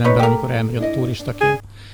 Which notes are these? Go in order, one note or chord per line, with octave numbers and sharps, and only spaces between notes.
A#2 D#3 D#4 B4 C#5
A3 G4 A#4
D4 E4 D#5
D4
G#4